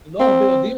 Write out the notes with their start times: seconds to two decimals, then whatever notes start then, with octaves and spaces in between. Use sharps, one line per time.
0.20 C4